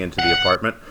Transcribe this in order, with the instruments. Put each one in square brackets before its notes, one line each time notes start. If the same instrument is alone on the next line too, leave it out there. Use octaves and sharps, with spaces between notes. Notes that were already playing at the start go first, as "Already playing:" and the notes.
[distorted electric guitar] F#5